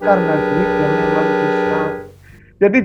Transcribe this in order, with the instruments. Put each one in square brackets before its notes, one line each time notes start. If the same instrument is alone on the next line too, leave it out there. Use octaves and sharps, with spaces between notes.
[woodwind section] F#3 D4 G4 G#4 A#4 B4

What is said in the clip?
karena duitnya memang besar. Jadi